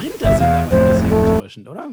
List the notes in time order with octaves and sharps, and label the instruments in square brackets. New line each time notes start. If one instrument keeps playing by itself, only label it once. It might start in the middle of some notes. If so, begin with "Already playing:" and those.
[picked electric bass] G1 C2 [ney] E5
[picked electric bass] E2 [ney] F5
[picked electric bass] D1 F2 A2 [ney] C5
[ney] A3